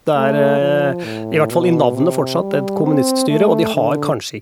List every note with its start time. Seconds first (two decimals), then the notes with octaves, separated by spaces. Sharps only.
0.16 A3
0.61 F3
1.05 A2
1.51 B2
1.95 C3
2.40 G3
2.85 C4
3.30 A3
3.75 D3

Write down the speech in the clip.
Det er eh, i hvert fall i navnet fortsatt et kommuniststyre, og de har kanskje